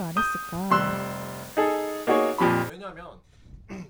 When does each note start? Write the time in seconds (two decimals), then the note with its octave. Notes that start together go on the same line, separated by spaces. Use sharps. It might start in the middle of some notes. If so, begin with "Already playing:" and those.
0.17 D#6 G6
0.71 F1 G3 C6 E6 F#6
1.57 D#4 G#4 A4
2.07 A#3 D#4 F#4 G#4 C#5
2.38 F2 A#2 F3 G4 B5